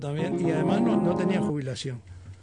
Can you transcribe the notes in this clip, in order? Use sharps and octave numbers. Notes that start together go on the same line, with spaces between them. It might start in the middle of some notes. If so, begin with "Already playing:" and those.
C#3 F#3
F3
C#3 E3
F#3
F3 G3
F3 G#3
G#3